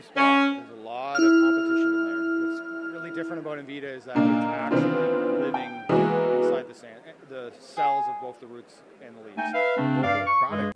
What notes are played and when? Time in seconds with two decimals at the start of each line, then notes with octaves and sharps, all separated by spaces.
0.16 C#4
1.15 E4 F6
4.15 A#2 D3 A#3 D4 D#4
4.71 D#3 E3 B3 C4 D4 F4
5.54 G5
5.89 E3 G#3 A#3 B3 F#4 G#4
7.77 G#4
9.36 A3 D#4 G5 G#5
9.54 B4 E5 F5
9.77 C#3 A3 C4 D4
10.03 G2 D5 F5
10.26 C#6
10.50 G2 G#3 G#4